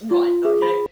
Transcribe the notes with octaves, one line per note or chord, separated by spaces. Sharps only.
F4
F4
G#4
B5